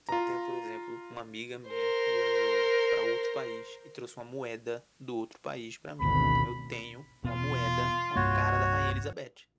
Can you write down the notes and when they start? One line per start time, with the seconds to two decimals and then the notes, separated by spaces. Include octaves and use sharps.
0.09 F4 A#5
1.69 A#4 C5
6.00 G#1 D2 B2 B5
7.24 E1 B2 B3 F4
8.16 C2 G2 A#3 F#4 C#5